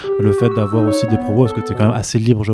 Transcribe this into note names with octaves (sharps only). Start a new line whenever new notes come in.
G4
F#4
E6
D#4
C#5
B3
A4
B2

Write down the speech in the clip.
le fait d'avoir aussi des propos, parce que tu es quand même assez libre, je